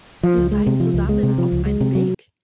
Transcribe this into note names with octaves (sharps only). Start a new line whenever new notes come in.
F3
C#2
G#3
C3
F3
C#2
G#3
C3
F3
C#2
G#3
C3
F#3